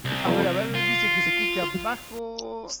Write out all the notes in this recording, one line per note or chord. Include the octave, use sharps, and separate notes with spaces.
C2
F4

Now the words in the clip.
A ver, a ver, dice que se escucha bajo.